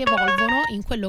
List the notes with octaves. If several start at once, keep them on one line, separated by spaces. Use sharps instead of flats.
C#5
F#5
C#5
C#5
A#5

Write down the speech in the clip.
evolvono in quello